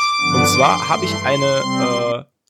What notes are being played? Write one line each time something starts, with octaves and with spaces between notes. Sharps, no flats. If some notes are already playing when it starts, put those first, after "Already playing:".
Already playing: D6
G2 D3 F3 B3 D4
C6
G2 E3 A3
C6
C3 G3 C4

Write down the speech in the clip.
Und zwar habe ich eine,